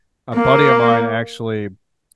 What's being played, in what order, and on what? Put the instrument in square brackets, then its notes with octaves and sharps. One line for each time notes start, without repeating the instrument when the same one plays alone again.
[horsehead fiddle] A#3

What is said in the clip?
a buddy of mine actually